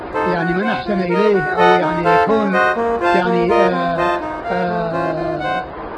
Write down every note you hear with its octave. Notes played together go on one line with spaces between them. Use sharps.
D#4 A4 C5
F#4
C5 F#5
F4
A#4 D#5
F#4
A4 D#5 F#5
D#4
A4 C5 F5
C#4
F#4 C5 D#5
A#3
F4 C5 F5 A5
A#3
F4 A#4 D#5
C4
F4 C5 D#5 A5
D#4
A#4 F5
A3
C#4 F4 C5
F4
C5 F#5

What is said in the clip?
يعني من أحسن إليه أو يعني يكون يعني آآ آآ